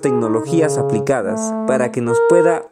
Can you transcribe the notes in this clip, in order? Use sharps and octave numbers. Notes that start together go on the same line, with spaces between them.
G#4
D#4
C#3
A3
A#4